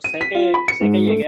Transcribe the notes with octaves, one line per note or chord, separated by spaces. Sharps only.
D#7
B6
F4
B5
C#7
G#2
A3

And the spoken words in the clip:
sé que, sé que llegué